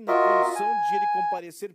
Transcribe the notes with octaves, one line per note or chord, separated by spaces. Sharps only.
F4 F#4 A#4 D#5 E5
G#5